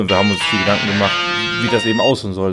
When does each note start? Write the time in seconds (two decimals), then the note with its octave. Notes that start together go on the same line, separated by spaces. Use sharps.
0.10 A#4
0.41 E3
0.66 C3
0.87 D2
1.03 F3
1.69 A#5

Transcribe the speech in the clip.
Und wir haben uns viel Gedanken gemacht, wie das eben aussehen soll.